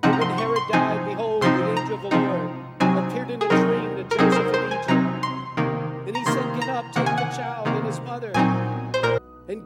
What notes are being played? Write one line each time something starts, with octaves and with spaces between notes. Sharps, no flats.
C3 F3 C4 D#4 F#5
A#5
C6
C#6
C6
C3 F3 C4 D#4 G#5
C3 F3 C4 D#4 C6
A#5
C3 F3 C4 D#4
C3 F#3 C4 D#4 G#5
G#4
C3 F#3 C4 D#4 A#4
A#4
C3 F#3 C4 D#4 G#4
C5
A#4
C5
G#5
C3 F#3 C4 D#4 A#5
C6
C3 D#3 A#3
A#5
C3 D#3 A#3 C6
A#5
C3 D#3 A#3 F#5
G#5
F#5
C3 D#3 A#3
A#2 F#3 C4 D#4 G#5
C5
A#2 A#4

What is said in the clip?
But when Herod died, behold, the angel of the Lord appeared in a dream to Joseph in Egypt. And he said, Get up, take the child and his mother, and